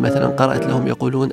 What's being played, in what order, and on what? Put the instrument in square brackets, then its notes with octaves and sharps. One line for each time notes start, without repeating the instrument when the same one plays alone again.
[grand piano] C#3 [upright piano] C#4
[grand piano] E3 G3 A#3